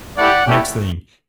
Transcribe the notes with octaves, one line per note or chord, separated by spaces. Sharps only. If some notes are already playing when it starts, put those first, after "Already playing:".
A3 E4 G4 D5 F#5
A3 C#4 E4 G4